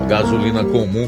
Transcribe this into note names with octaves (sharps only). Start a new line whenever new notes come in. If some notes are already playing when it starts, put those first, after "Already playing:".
Already playing: C2
A#3
G3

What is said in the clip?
A gasolina comum,